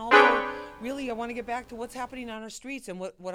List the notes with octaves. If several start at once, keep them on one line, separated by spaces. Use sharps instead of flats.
C4 D4 G#4 B4 C#5 G5